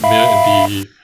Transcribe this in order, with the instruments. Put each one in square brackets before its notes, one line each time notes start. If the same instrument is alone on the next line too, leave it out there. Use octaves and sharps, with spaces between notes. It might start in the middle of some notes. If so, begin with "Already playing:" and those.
[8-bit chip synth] E5 F5 B5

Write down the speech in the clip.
mehr in die